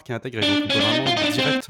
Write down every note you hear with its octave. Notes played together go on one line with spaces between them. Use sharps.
D4
C#4
D4
D#4
F4
D#4
D4
C4